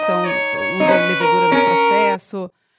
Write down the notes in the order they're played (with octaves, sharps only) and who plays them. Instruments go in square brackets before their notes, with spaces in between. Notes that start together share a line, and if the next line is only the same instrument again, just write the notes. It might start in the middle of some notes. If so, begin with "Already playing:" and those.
Already playing: [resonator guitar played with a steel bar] D#4 [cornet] D#5
[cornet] C#5
C#5
[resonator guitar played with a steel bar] D#4
[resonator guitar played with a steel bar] C#4 [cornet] B4
[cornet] A#4
[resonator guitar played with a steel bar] C#4 [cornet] A#4